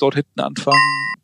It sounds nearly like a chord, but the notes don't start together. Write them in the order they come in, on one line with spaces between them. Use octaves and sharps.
C6 B6 A#6